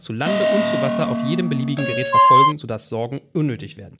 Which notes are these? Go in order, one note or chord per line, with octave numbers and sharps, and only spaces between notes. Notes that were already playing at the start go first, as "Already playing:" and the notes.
A#3 D#5 E5
C#5
C6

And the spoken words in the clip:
zu Lande und zu Wasser auf jedem beliebigen Gerät verfolgen, sodass Sorgen unnötig werden.